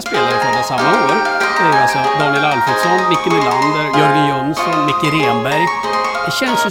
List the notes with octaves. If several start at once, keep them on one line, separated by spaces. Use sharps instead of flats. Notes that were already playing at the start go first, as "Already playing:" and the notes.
F5
G#4 C5 D#5 G5
G#5
A#5
G#5
D#4 G4 C5 F5
G5
G5
F5
G4 C5 D#5 G5
A#5
G#5
G5
G#4 C#5 D#5
F5
G5
A#5
D#4 G#4 C5 D#5 G#5
A#5
D#6
C#6
G#4 D#5 C#6
C6
A#5
C6
F4 G#4 C5 D#5
F4 C5 D#5 C#6
D#6
D#6
C6
G#4 C#5
A#5
C#6
G#4 C5 D#5
C6
C#6
F5
D#4 A#4 C#5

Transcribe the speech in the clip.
spelare födda samma år. Det är ju alltså Daniel Alfredsson, Micke Nylander, Jörgen Jönsson, Micke Renberg det känns ju